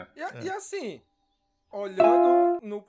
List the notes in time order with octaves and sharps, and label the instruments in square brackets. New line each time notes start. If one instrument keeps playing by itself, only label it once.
[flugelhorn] F4 [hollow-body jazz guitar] E5 G#5